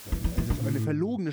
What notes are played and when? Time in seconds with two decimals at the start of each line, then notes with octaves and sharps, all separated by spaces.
0.12 E3
0.24 E3
0.38 E3
0.50 D3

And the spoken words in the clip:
ist eine, also das ist eine Mhm. verlogene